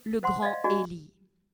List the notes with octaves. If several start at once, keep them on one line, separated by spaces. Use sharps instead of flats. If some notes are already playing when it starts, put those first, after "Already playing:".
C5 F#5 C6
D5 D#5 F5
D4 F#4 G#4 D5 D#5 G#5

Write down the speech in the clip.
le grand Élie.